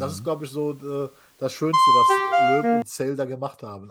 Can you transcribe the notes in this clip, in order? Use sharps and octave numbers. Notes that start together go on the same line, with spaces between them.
C6
G4
F5
A#3